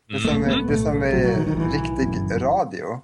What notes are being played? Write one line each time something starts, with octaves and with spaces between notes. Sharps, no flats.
B1 A2 A3
B3
B1 A2 A3
B1 A2 F#3
F#3
D#3
D#3
B1 A2 E3
G1 F#2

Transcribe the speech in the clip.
Det är som, det är som är riktig radio.